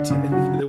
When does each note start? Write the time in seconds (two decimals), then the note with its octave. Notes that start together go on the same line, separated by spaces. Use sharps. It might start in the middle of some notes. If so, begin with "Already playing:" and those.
Already playing: D3 D4
0.10 C#3 C#4
0.32 F#3 F#4